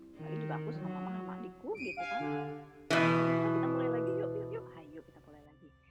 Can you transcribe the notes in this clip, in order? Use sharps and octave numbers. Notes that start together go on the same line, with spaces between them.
D#3
F#3
D7 D#7
F5 G#5
D3
B2 E3